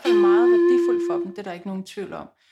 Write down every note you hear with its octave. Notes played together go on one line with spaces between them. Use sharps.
F4